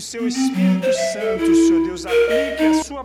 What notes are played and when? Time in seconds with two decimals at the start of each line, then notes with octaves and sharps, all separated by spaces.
0.18 B3
0.34 C4
0.53 F#3
0.82 C5
0.97 E5
1.20 A4
1.38 E4
2.09 A#4
2.29 D#5
2.58 D#4